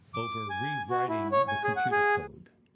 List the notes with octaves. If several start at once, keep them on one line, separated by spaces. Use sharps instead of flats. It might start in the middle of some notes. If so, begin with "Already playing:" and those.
D6
G#5
F#4
E4
C#5
G#5
G#4
F#5
G#4